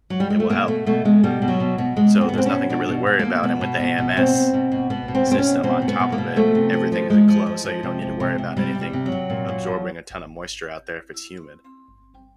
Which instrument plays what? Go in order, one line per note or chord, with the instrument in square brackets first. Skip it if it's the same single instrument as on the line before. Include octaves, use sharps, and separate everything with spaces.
[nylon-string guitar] F#3
G3
G#3
A3
B2 A#3
B2 A3
B2 A3
B2 G#3
B2 G3
B2
F#3
B2
B2
B2 G#3
B2
C4
B3
B2 C4
C#4
B2
B2 D4
B2
B2
A#3
B2
B2 B3
B2
B2
B2
B2 C4
B2
B2
B2
B2 B3
B2
C4
B2
C4
C#4
B2
B2 C4
B2
B3
B2
A#3
B2
F3 A3
C3
F3
F3
F3 G#3
F3
F3
F3
C3
F3
C3
C3
C3 G3
C3
G3
C3
F#3
C3
A#2
A#2
F3